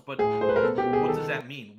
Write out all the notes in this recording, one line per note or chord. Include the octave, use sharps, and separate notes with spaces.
A2 G#4
A3 C5
B4
A#4
B2 A4
G4
B2
G#4
D#3 A4